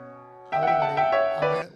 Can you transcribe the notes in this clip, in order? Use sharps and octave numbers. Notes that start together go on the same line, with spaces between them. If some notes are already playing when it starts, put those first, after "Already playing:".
Already playing: B2 C#4
E5 G5
F#5
E5 G5
F#5 A5
E5 G5
C#5 E5
B4 D5